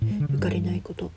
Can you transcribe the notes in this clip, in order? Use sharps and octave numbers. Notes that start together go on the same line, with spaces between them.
A2
G#3
D3
C#3
G2